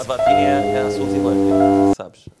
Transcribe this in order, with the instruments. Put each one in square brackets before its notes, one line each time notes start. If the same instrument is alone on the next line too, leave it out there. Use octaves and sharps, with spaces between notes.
[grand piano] E5
[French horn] G2 [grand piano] F5
[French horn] G#2
G2
[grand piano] E5
F5